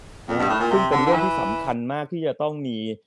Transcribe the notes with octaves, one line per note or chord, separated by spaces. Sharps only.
F2
G2
A2
A#2
C3
D3
D3
E3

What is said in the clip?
นะฮะซึ่งเป็นเรื่องที่สำคัญมากที่จะต้องมี